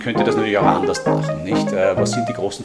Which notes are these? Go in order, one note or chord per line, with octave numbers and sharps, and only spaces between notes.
D#3 G#3 C4 D#4 F4
G#4
G4
D#3 G#3 C4 D#4 F4
G4
G#4
C5
D#3 G#3 C4 D#4 C#5
C#5
D#5
D#3 G#3 C4 D#4
C#5
C5
A#2 F3 G#3 D#5
F5
D#5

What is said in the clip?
könnte das natürlich auch anders machen, nicht? Äh, was sind die großen